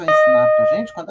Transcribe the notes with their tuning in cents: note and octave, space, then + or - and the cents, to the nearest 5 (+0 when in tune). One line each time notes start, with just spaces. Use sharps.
D#5 -15